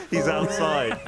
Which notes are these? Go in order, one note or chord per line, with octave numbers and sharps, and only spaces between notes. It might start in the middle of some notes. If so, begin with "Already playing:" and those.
D2 G3 G#3 C#5